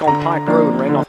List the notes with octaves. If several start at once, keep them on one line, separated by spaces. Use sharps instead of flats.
D3 A#5
F3 A#3 D4
D3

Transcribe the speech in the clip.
on Pike Road, and Randolph